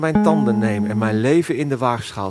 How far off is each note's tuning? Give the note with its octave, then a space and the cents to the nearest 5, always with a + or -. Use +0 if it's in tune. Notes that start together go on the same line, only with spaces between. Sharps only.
G#3 +15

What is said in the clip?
mijn tanden neem en mijn leven in de waagschaal